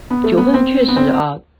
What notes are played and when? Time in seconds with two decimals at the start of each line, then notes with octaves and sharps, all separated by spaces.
0.10 B3
0.24 A3
0.37 B3
0.54 C4
0.88 B3
0.96 C4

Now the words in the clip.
九份确实啊，